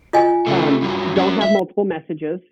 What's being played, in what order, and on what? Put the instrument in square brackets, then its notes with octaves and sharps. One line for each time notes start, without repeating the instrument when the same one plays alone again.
[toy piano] F4 D#5 G#5
[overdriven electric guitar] C#3 A3
G2 F#3
F#3 C#4
E5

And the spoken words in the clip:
Um, don't have multiple messages.